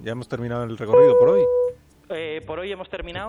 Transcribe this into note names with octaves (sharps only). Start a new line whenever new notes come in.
B4